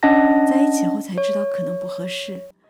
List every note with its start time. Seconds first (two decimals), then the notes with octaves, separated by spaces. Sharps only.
0.03 C#4 D4 D#5 F#5 A5 A#6
1.18 C#5